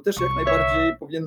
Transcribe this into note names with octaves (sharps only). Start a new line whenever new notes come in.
C2 C#6
C#5 E5